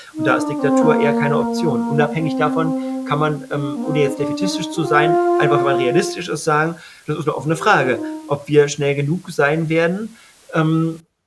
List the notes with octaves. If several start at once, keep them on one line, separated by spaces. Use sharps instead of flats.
D#4
D4
C4
A#3
A#3
C4
D4
A#3
C4
D#4
D4
D4
D#4
G4
F4
G4
F4
F4
D#4